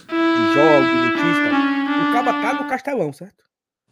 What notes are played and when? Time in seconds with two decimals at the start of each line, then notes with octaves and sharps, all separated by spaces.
0.11 E4
1.17 D4
1.53 C#4
1.88 D4
2.23 D4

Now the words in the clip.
de jogos, de notícias e tal. O caba tá no castelão, certo?